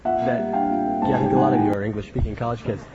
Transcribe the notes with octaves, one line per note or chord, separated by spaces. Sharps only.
A#2 E5 F#5
A#3
G3
D4 F5 G5
A#2
A#3
G#2 A5
G3 G#5
G5
D#3 F#5 G#5
A#3